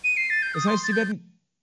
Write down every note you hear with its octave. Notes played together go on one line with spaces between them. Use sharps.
D#7
C7
A6
G6
D#6
C6
A6
G6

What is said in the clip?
Das heißt, sie werden